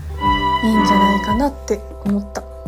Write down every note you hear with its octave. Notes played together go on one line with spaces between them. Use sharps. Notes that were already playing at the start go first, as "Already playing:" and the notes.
G3 D4 B5
F#3 B3 D4 B5